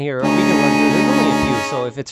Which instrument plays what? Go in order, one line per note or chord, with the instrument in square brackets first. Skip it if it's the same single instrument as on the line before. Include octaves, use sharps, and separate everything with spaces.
[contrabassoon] D2 [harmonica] C#4 D#4 G#4